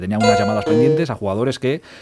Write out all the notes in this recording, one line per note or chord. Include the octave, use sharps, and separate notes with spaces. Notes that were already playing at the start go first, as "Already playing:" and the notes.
B4 F5
D#3